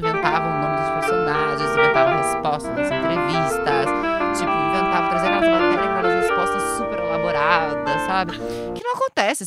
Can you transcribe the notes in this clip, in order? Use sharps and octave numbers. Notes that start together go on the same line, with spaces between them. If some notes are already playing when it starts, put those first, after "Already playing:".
A3 A4
G4
F4
E2 E4 G4
D3
D3
G4
A3 F4 A4
A3 G4 A#4
E2 G4 A#4
G4 A#4
E2
E4 G4
F4
A#3 E4 G4
C3
G3 E4
D4
C3 E4
E4
C3 D4 F4
E4 G4
A#3
F4 A4
G3 F4 A4
D4 F4
G3
E4
A2 D4 F4
F4
A2 E4 G4
G3
G3
E4
A2 D4 F4
E4
E3
D4 F4
A2 E4 G4
A2 F4 A4
A4
D4 G4 A#4
A2
A2 A#4 D5
A2
A2
D4
A2 A4 C5
D4
A#2
F3